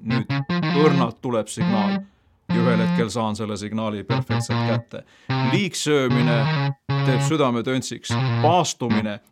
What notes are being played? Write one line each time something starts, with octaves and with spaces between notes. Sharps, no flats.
C3
C#3
F3
D#3
F3
F3
G3
F3
C3
A#2
A#2
C3
C#3
D#3
C#3
D#3
C#3
C#3
A#2
C3
A#2
G#2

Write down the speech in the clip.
nüüd õrnalt tuleb signaal ja ühel hetkel saan selle signaali perfektselt kätte. liigsöömine teeb südame töntsiks, paastumine